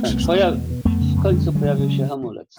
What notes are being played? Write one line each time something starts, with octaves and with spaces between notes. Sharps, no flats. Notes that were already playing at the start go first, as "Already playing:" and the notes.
Already playing: A3 B3
C2
C2
E2
B2
B2
F2 A3 B3
C#3
F2
D3 G3 A3
D2
F#3 G#3
D3
C#3